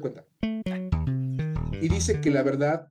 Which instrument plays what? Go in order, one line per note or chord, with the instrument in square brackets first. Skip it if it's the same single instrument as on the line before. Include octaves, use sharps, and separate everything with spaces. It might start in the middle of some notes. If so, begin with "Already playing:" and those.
[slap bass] A3
F#3
D#2
C3
D#3
D#1
G2
E2
D3
D4